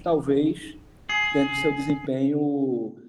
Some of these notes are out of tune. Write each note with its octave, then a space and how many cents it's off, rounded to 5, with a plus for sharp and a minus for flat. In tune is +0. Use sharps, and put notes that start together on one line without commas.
G#4 +20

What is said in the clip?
talvez, tendo seu desempenho